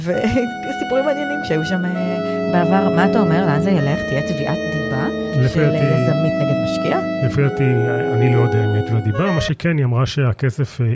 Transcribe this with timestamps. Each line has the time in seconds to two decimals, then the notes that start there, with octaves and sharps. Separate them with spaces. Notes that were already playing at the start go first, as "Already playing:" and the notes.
0.12 E3 G#3 C4 F#5
1.95 G#2 F#3 C#4 G#4 E5
3.77 E2 D#3 A3 D#5
5.60 G#2 D#3 F#3 C4 D#4 E5
7.43 E3 C4 E4 G#4 F#5
9.14 C#5
9.26 D#5